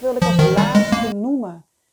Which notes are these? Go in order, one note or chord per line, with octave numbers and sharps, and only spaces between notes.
F3
D#3
G3
G#3
A#3